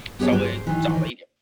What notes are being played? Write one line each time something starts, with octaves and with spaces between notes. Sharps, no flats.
B3 G4 G#4 C#5 A5
G#2 G3 G4 G#4
C5
D#3 E3
D#3 E3